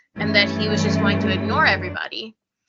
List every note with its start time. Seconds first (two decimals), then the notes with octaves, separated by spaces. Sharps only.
0.17 G2 E3 A3 C#4
1.60 F#2 D#3 F#3 A3 D4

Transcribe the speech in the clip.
and that he was just going to ignore everybody.